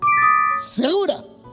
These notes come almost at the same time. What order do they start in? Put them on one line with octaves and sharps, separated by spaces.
D6 D7 B6 A6 D#6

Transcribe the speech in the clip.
segura,